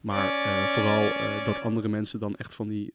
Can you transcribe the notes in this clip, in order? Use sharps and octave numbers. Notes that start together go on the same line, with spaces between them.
C#4 D5